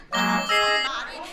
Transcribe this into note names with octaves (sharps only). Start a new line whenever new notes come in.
F#3 G#3 A#3 D6 A#6 G7
G#4 D#5 E6 A#6 C7